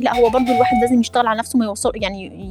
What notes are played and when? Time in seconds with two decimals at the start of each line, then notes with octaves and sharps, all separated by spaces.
0.14 F#5
0.24 A5
0.36 G5
0.46 F#5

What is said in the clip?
لا هو برضو الواحد لازم يشتغل على نفسه ما يوصل يعني